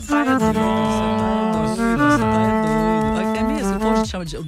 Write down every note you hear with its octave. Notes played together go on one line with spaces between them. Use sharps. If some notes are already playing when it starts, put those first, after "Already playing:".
D4
C4
A3
A3
A#3
D4
A#3
A3
G3
A3